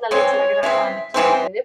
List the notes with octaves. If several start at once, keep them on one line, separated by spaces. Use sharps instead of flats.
C#3 E3 G#3 C4 C#5
C#3 E3 G#3 C4 E5
C#3 E3 G#3 C4